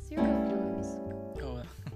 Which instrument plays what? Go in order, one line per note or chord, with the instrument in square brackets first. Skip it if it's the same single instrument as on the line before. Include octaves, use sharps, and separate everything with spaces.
[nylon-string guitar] G3 A3 B3 C#4 E4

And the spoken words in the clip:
serial killers, Oh.